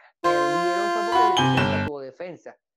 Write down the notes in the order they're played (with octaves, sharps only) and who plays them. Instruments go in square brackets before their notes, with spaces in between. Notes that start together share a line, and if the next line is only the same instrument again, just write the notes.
[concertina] F4 [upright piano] C5
[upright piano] F#4 B5
C3 G#5 G7
G1 E7